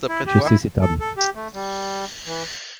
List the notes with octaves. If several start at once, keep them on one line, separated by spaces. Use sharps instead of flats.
E4
G4
E4
A4
A4
G4
A3
G3
E3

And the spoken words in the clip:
d'après Je toi sais, c'est tardif.